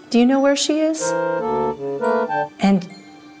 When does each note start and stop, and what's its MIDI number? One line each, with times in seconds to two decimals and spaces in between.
1.00 1.39 52
1.00 1.39 70
1.00 1.39 72
1.40 1.70 38
1.40 1.70 58
1.40 1.70 69
1.76 1.96 49
2.01 2.23 57
2.01 2.23 58
2.01 2.23 70
2.01 2.23 71
2.29 2.42 50
2.29 2.42 79
2.29 2.42 81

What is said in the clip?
Do you know where she is? And